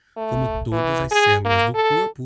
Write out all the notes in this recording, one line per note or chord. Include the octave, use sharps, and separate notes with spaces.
A3
E3
G#4
A#3
A4